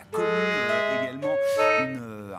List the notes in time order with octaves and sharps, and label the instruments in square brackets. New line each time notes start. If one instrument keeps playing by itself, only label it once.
[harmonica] G#3 [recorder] A4
[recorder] E5
C#5
[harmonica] D#4 A4